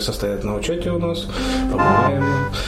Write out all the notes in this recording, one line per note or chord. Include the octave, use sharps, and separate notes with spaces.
G2
C4
G2 D3 G3 G#3 F4 A5
B4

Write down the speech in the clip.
состоят на учете у нас, помогаем им,